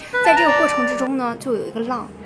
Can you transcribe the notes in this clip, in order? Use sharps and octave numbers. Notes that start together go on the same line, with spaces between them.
B4
A5
A#5
D5